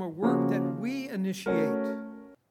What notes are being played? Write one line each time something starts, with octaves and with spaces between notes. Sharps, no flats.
C#3 F3 A#3 C#4 F#4
A3 C#4 F#4 A#4